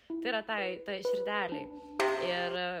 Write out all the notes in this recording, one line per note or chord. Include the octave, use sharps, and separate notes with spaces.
E4
B4
B4
D4
C3 G4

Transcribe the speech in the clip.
tai yra tai, tai širdeliai. Ir